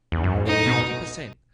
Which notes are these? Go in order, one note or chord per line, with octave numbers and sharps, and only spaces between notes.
E2
F#2
G#2
A2 D#4
B2